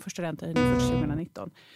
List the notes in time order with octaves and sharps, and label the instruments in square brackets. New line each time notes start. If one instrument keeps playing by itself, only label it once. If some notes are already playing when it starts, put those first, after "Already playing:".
[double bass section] F1 B1 [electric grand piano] B3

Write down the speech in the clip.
första räntehöjning först 2019.